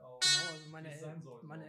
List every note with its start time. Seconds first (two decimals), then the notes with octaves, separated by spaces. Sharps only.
0.22 F#4